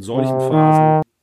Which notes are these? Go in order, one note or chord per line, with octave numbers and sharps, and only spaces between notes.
C3
D#3